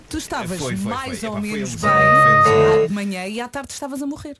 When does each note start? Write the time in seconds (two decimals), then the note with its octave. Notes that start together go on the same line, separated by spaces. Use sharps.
1.84 C#2 D#5
2.45 A2 D3